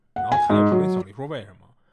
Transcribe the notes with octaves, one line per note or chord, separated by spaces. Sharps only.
F#5
G#5
G#2
F#3